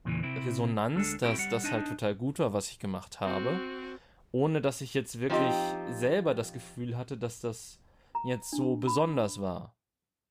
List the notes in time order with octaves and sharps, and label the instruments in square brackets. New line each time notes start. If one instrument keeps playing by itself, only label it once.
[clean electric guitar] E2 A#2 C#3 E3
C3 C4 E4
D2 G#3 D4 A4
C4 E4 F#4 G4 G5
G3 F#5
D4 D#4 D#5 A5
[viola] C4 F#4
[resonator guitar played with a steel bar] F3 C4 D#4 F4 G4
[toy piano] A#5
D4
B5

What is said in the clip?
Resonanz, dass das halt total gut war, was ich gemacht habe, ohne dass ich jetzt wirklich selber das Gefühl hatte, dass das jetzt so besonders war.